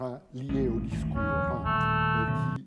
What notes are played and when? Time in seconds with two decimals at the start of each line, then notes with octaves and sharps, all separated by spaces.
0.49 A1 G#3
0.91 G#1 D2 A3
1.15 D1 E2 C#4
1.65 D#1 A3
2.27 B2 D#3 F#3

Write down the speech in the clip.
hein, liées au discours hein, qui